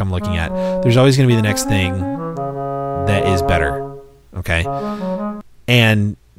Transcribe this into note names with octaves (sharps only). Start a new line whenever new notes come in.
G#3
F#3
A3
C4
C#4
C4
C#4
E3
C#3
C#3
C#3
G#3
F#3
G#3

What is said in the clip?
I'm looking at, there's always going to be the next thing that is better. Okay. And